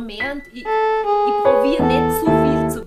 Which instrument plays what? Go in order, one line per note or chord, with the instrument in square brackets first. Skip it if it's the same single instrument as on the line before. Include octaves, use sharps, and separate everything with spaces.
[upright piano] B6
[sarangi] A4
G#4
[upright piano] B4 C#5
[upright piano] E2 [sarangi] A4
[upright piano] D#2 E4 [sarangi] A4